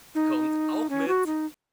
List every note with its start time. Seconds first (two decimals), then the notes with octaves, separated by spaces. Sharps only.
0.15 D#4
0.89 C#4
1.08 F#4
1.26 D#4